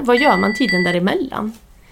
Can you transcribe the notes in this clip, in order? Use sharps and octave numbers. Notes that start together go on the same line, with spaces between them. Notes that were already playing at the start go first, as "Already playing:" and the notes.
B6
B6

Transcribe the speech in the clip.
Vad gör man tiden däremellan?